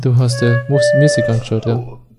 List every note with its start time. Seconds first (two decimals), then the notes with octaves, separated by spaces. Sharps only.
0.30 C#5
0.72 D5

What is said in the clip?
Du hast der Musik angeschaut, ja.